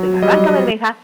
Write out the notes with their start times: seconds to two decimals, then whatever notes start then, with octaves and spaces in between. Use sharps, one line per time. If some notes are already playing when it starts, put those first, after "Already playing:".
Already playing: F#3
0.22 G3 D#5